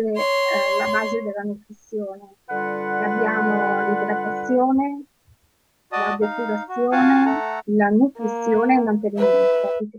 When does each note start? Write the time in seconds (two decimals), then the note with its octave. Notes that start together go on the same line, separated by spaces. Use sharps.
0.16 C#5 C6
2.50 D3 G3 F4 B4 F#5
5.92 F#4 D5 D#5 A5 D#6
6.22 D#4 F5
6.69 F#4
6.92 F4 F#4 F5 F#5 G#5 A5
7.25 A3 A4 F#5 A#5
8.18 A#3
9.18 B4 E5